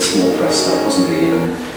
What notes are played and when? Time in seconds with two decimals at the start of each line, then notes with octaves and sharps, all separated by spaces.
0.13 A#3
0.21 C#4
0.30 D#4
0.38 A#4
0.47 G#4
0.56 F#4
0.64 D#4
0.72 C#4
1.24 C#5
1.32 A#4